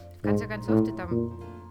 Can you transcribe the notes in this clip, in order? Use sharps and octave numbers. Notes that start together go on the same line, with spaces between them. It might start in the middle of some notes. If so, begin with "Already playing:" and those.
G#2
A2
A#2